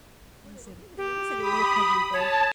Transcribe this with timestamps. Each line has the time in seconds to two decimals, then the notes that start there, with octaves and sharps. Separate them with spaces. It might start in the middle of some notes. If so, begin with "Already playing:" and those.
0.97 G4
1.37 B5 D#6
2.13 C#5 A5